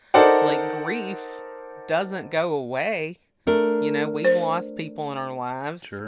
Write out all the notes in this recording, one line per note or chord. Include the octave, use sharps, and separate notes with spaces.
D#4 A4 A#4 C5 D5 F#5
A3 D4 A#4
C5